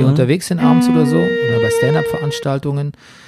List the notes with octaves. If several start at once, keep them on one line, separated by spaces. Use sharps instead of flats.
B3
A#4